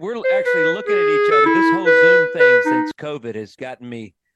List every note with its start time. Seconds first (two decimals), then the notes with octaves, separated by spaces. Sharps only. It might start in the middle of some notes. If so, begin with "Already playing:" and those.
0.24 C5
0.45 B4
0.87 G#4
1.31 A4
1.46 E4
1.86 B4
2.40 B4
2.65 D#4